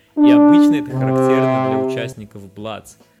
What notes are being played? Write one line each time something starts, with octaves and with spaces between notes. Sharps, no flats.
D4
C3